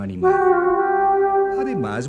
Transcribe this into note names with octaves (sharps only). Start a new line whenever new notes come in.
F#4
G4
F#4
F4
F#4
G4